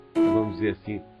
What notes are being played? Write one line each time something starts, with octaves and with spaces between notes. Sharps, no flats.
E4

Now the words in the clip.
vamos dizer assim,